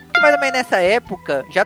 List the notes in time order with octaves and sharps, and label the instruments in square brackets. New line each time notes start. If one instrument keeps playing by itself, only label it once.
[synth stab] F5